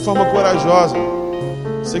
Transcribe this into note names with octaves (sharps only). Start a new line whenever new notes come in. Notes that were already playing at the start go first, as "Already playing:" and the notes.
C4
A#3
G3
F3